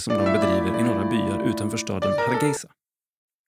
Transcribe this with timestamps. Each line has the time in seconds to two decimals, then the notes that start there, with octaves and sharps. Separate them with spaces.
0.10 A#2 A3 E4 D5
0.26 E5
0.42 D5
0.74 D5
2.02 D5
2.18 A#4
2.34 A4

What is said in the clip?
som de bedriver i några byar utanför staden Hargeisa.